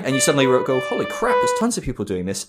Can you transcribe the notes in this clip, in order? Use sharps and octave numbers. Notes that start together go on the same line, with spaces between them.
D5
B4
D5
B4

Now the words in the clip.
Yeah. And you suddenly go, holy crap, there's tons of people doing this.